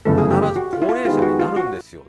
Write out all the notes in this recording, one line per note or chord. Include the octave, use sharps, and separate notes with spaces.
G1 F#2 C#3 E3 A3 A4
G#4
G4
G4
F#4
F4
E4
F4
D#3 G#3 B3 D#4 F4 G4
F#4
F4
F#4